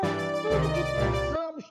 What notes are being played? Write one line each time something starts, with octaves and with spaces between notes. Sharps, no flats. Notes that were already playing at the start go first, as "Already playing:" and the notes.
G2 E3 G3 D5
D5
D5
C2 C3 D#3 D5
D#5
D5
D5
C2 A#2 G3 D5
D5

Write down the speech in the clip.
Tudo que pensamos,